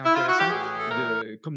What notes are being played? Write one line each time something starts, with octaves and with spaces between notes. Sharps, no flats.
E4
F4
F#4
G4
A2 E3 G#4
A4
A#4